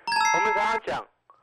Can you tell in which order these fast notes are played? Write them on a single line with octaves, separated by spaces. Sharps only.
A#5 G#6 A5 E6 C7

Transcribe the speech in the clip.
我们常常讲，